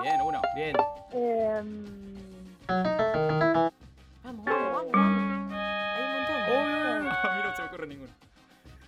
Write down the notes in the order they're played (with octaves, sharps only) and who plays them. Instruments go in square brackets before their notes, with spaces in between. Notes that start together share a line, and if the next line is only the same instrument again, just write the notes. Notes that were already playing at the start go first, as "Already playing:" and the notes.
[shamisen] F5
D5 A5
[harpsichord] F#3
D#4
A3
D#3
D#3
E4
E3
[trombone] C#4 [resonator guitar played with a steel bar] G4 C5 [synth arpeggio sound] A4 A6
[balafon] G3 [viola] C#4
[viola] D#5 G#5
C#5 F#5